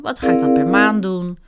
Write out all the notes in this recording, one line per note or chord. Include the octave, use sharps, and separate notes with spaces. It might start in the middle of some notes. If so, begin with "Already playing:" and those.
C4 E4 G#4 A#4 D5 F5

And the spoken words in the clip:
Wat ga ik dan per maand doen?